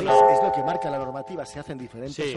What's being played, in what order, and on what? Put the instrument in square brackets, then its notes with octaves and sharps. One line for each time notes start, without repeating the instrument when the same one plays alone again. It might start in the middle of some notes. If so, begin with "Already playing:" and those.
[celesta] G#4 C5 E5 G5 A5